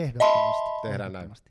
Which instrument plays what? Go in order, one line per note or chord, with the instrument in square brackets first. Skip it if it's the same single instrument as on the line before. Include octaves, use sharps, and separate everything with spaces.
[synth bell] D#5 E5 A5 B5 C6